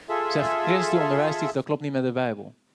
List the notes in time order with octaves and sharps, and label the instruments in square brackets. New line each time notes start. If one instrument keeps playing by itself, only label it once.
[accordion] F4 G#4 A4 E5